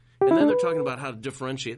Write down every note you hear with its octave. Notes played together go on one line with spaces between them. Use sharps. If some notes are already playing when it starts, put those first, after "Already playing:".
G4
E4
D4
B4